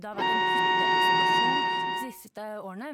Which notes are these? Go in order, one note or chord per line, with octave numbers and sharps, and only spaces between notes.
F#4 A#5